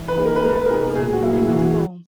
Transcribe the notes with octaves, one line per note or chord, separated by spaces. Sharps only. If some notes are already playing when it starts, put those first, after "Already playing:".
Already playing: E3
B4
A#3 D#4 G#4
A#4
B4
G#3 A#4
B4
B3 D#4 G#4 A#4
A#2 G#4
F#4
F#3 A#3 E4
G#4
E3 F#4
G#4
F#4